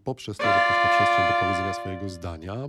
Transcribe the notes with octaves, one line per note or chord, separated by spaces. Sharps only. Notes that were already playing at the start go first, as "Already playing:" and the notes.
F4 D5